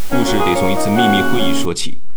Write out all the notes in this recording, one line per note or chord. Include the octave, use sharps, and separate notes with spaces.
A#2 F#3 A#3 C#4
F#3 F#4
G#3 G#4
C#4 C#5
D#4 D#5
D#2 C#3 A#3 C#4 F#4 F#5
C#4 C#5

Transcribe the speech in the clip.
故事得从一次秘密会议说起。